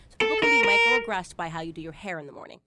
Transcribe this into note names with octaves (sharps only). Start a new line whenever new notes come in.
A4
A#4
A#4